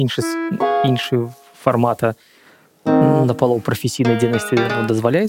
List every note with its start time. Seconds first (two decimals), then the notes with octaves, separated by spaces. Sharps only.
0.20 E4
0.60 G#4 B4 F5 C#6
2.86 D#3 C4
4.05 A#3
4.33 G#3
4.57 G3
4.69 G#3